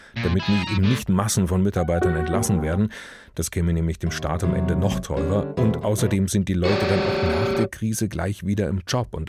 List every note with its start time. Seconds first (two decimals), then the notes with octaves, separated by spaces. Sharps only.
0.17 A#2
0.40 E4 G#4
0.63 C#5 A#5
0.84 A2 D3
1.77 F#5
2.01 F#4
2.33 D#2
4.06 D#2
4.44 F#2 C3 F#3
5.17 D3 G3 C#4
5.57 E2 B2 A3 C4 G#4 B4
5.81 A#2 G3
5.98 B2 F3 F#3
6.65 F#4 G4 C#5 D5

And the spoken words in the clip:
damit eben nicht Massen von Mitarbeitern entlassen werden. Das käme nämlich dem Staat am Ende noch teurer. Und außerdem sind die Leute dann auch nach der Krise gleich wieder im Job und